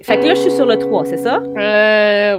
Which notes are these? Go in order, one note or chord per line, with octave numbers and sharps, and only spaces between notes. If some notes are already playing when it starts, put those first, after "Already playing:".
C#3 B3